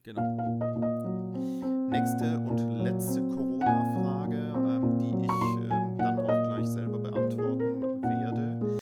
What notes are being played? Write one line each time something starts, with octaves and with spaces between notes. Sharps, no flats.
A#2 F5
F5
A#2
D#5
A#2
D#5
F#3
C4
C4
A#2 F#5
A#2
A#2
F#3
C4
C4
F#5
A#2 G#5
F#3
A#2
C4
A#2
F#3
C#6
A#2 C6
F#3 G#5
A#2 F#5
C#5
A#2 D#5
A#2
G#3
A#2 C5
G#4
C4
A#4
C4
C5
A#2 F#5
A#2
G#3